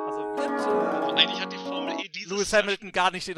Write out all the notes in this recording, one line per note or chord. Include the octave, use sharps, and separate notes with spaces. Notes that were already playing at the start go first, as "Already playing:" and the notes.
Already playing: D#4 F#4 G#4
A#3 C#4
A#3 C#4
G#3 B3
F#3 A#3
E3
D#3
E3
F#3
F#3 A#3
A#3 C#4
B3 D#4
C#4 E4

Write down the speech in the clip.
Also wird äh, also eigentlich hat die Formel E dieses Lewis Hamilton gar nicht den